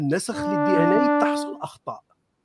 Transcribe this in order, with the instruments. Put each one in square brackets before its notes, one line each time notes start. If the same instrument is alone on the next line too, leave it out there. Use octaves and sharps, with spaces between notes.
[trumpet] D4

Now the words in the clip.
نسخ لل DNA تحصل أخطاء.